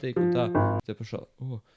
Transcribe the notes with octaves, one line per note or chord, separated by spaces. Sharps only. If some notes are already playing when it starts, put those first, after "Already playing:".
F3
G#1